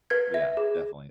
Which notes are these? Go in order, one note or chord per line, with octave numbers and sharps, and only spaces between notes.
B4 G#6
E5
G#4